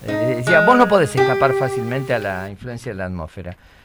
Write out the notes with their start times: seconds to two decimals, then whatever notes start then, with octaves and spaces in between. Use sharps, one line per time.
0.08 D#4
0.47 G#3
1.17 G4